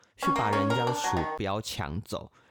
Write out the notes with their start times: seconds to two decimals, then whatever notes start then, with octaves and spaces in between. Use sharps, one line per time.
0.23 C#4
0.36 A#3
0.53 C#4
0.70 A#4
0.87 D4
1.04 F#3
1.17 D#3